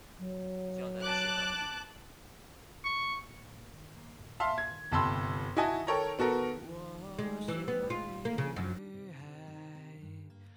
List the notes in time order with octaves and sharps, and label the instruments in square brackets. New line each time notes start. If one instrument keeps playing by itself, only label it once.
[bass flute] F#3
[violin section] A5 D6 F#6
[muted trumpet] C#6
[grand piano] E5 F5 A5 C6
G#6
G1 C3 A5 B5 C6 E6
E4 F#4 D#5 G#5 A5
A4 A#4 C#5 G5 A#5
B3 F#4 A4 A#4
[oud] G#3
E3
B3
F4
A#3
C#3
F#2